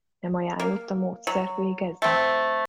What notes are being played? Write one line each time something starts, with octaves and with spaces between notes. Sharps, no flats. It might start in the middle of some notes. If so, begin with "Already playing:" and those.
A#3
F#3
A3 C4